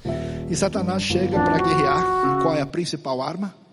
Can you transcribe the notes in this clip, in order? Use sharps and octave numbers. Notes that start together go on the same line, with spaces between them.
D#1 E5
G2
G1
A1 F2 D4 A5
F#4
C#3 E6